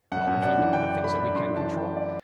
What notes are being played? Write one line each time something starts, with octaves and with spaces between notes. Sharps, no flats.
F#2 F#5
F#2
D4 F#5
E3
F#2 G5
D4
A3 B5
D4
F#2 C6
E3
A5
E3
A3 G5
D5